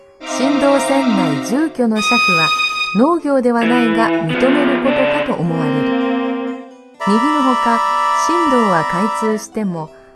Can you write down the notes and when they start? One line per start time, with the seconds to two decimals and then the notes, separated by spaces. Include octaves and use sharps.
0.19 C4 D#4 E5 F5 A#5 D6
1.98 D#6
3.63 E3
4.30 F3 B3
4.86 C#3 D4
5.47 A#3 C4
7.00 D5 E5 A#5 B5